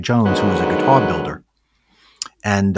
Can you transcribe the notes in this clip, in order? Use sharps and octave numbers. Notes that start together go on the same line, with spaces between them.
G#2 D3 D#3 F#3 G#3 B3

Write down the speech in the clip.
Jones, who was a guitar builder, and